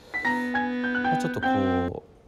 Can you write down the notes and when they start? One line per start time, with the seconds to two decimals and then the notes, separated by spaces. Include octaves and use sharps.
0.14 B6
0.24 B3 A#5 A#6
0.54 G#5 G#6
0.84 G6
0.95 F#6
1.05 G5 G6
1.43 C4 G5 G6